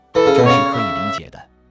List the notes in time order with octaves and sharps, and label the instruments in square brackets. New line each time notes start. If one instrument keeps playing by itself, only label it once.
[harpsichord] E3 [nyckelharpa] A4
[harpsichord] C#3
B2
[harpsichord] C#3 [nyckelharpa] C#5
[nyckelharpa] E5